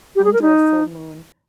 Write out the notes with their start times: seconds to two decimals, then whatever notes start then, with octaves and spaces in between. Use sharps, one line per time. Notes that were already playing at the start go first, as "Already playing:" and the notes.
0.16 G4
0.24 G#4
0.33 A#4
0.42 D#4